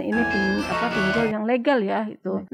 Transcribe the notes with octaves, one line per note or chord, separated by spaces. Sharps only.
A#1 E2 A2 G#5 G#6
C5
D4 D5 E5
F3 F#4 A4 D#5 A#5 C#6
D#2 D#3 C#4 E4 D5 F#5
D3 D#3 C6 C7 D#7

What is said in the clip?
ini pin, apa pinjol yang legal ya itu mm-hmm.